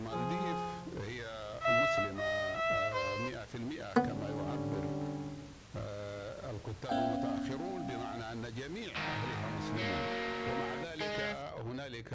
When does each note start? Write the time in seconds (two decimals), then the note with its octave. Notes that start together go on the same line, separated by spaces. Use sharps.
0.12 F3 G#4
1.62 E5
2.18 D#5
2.57 E5
2.94 C5
3.96 D3 G3 B3 C#4
6.89 B3 C#4 E5 F5 G5
8.96 G#2 D#3
9.78 F#3 A#3
11.01 G#3